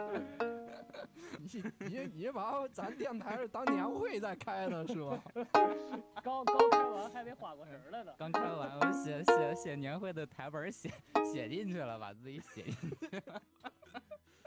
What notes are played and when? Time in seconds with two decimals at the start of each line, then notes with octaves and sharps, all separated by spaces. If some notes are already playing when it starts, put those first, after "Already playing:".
Already playing: G#3
0.40 A#3
3.67 C#4 F4
5.55 D#4 G#4
6.47 G#4
6.59 A#4
6.72 D#4 G#4
8.34 D#4 G#4
8.81 C#4 F4
9.28 F4 A#4
11.15 D#4 G#4